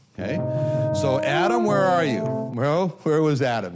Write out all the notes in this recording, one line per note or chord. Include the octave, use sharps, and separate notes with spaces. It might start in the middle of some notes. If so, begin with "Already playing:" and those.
G2 A#2 D#4
A2 C3
A#2 D3
A2 C3
G2
F4
A#2 D3 C4
A3
A2 C3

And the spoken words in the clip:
Okay? So, Adam, where are you? Well, where was Adam?